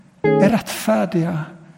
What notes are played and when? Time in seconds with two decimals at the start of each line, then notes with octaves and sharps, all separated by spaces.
0.24 D#3 A3 C#4 G#4